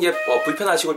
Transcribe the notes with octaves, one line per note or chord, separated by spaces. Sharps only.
D#5